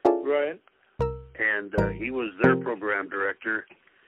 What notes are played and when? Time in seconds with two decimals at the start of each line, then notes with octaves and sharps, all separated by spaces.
0.05 C#4 E4 F4 G#4 A4 D5
0.99 C2 A#4 E6
1.78 A1 E3 G3 A#4 D7
2.44 C3 F3 C4 G4 A#4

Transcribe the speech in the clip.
Right. and uh, he was their program director